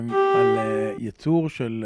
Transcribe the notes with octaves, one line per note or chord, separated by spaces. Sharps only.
G4